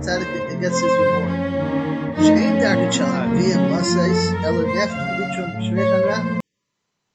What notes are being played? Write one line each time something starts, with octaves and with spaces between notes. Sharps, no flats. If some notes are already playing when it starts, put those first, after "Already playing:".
Already playing: D#2 C#3 A3
C5
C3 F3 A3
C5
F#2 F3 A3
C#4
D#2 D#3 A#3
F#2 F3 A3 D#4
C#4
A#2 F#3 A#3
C4
D#2 C#3 F#3 A3 A#3
C#4
F#2 F3 A#3 F4
A4
A#2 A3 A#4
C5
D#2 C#3 F#3 F5
A2 F#3 A3
C#5
A#2 F3 A3 C5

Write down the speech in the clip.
the tzaddik gets his reward. She'ain darkin shal avim laseis ela neft v'itrum shreichan ra.